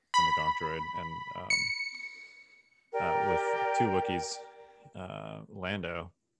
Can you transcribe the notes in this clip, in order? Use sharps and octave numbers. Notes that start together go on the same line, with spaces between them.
B5
C#7
G4 A#4 D5 G5